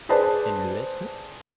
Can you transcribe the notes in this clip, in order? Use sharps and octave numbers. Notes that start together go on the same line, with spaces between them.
G#4 B4 C5 D5 A5